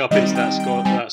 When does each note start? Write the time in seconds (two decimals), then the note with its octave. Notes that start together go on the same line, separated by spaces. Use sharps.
0.11 D#3 G3 C4 D#4 D#5
0.35 G5
0.60 G5
0.85 G3 C4 D#4 G#5